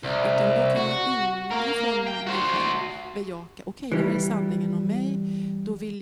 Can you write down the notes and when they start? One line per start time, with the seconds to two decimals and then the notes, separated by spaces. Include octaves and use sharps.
0.03 C2
0.76 F#4
1.52 A#3 A#4
2.07 G5
2.27 F#4 C5
3.92 E3 G3